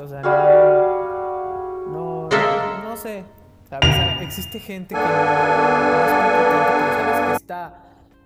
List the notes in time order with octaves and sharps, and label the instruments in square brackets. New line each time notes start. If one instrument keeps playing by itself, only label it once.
[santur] G3 F#4 G#4 F5
[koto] G#3 A#3 A4 E5
[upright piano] F7
[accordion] G2 A#3 B3 D4 A4 G#5